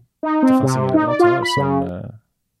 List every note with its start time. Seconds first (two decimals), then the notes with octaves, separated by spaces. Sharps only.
0.23 D#4
0.42 C4
0.63 C3
0.94 D#4
1.08 D5
1.19 F4
1.42 B5
1.57 C#3